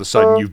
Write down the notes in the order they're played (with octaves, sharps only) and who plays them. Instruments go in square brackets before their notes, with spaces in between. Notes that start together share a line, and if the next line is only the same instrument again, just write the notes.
[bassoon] A3